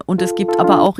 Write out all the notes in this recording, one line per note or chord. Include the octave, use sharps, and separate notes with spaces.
F4 A4
F4 A4
D4 F4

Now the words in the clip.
Und es gibt aber auch